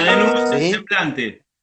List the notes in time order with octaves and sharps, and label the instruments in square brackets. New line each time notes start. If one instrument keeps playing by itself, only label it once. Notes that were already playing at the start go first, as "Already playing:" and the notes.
[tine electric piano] B3 A#4 D#5 F#5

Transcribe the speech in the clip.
La denuncia del semblante,